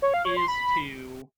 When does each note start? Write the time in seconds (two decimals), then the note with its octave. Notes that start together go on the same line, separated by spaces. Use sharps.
0.02 C#5
0.14 F5
0.25 C#5
0.37 C6
0.48 B5